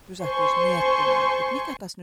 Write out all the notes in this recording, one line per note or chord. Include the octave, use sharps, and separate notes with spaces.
C5 G#5 A5 C6 C#6